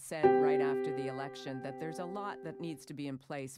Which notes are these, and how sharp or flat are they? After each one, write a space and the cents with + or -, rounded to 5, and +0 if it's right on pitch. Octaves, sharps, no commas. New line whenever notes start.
C4 -30 G4 +0